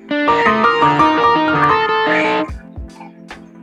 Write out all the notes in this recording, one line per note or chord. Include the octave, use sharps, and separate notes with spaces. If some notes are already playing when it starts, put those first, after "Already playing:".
D4
A#4 A#5 D6
A3 C6 D#6
A#4 D6 F6
D3 A#5 D6
D#4 A#5 D6
A#4
A#5 D6
D#4
F6
D3 D#6
D6
A4 C6 D#6
A4
D#4
A4